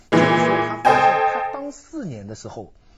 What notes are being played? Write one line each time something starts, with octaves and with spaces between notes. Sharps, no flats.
A#2 E3 G#3
A4 C5 D#5 G5 G#5